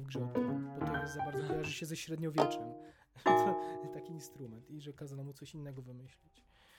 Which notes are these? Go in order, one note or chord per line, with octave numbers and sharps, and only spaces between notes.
B2
B3
C#3
D#2
G6
G5
G4
F#4
E7
D#3 D#4 F4
D#4 F#4 A#4 E5 G#5 D6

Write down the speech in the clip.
w Grze o Tron, bo to jest za bardzo kojarzy się ze średniowieczem. To, taki instrument i że kazano mu coś innego wymyślić.